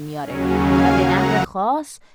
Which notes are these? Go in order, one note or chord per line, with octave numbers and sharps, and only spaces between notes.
D#2 C#3 F#3 C#4
F5 G#5
F#2 C#3 F#3 F#5 A#5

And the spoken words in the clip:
میاره و به نحو خاص